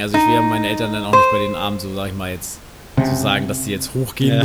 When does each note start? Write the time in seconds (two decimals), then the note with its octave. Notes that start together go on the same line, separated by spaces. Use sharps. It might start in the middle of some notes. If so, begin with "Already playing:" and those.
0.14 D#4
1.13 C5
2.97 C#2 C3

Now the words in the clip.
Also ich will ja meine Eltern dann auch nicht bei den Abend so, sag ich mal, jetzt so sagen, dass die jetzt hochgehen Ja.